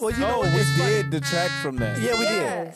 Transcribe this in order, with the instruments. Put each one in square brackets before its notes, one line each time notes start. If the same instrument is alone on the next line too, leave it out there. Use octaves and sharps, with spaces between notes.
[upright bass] D#2 A#2 [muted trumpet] A#3
[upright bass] E2 C#3 [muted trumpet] A4
[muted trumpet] C#4
[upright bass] A#2 E3 [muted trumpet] G4
[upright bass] F4 [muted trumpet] F5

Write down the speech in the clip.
Well, you know oh, we It's did detract from that. Yeah, we Yes.